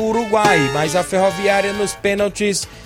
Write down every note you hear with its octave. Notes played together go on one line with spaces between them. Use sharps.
A4 A5
G#4 F5 A5 A#5
D4
A#4 C#5 G5